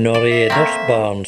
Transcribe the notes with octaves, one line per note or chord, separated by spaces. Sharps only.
D5
E5
A3 A#3 C4